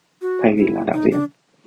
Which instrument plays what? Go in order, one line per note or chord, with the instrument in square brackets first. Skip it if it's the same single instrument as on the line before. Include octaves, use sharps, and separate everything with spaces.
[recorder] F#4
E4
D#4
D4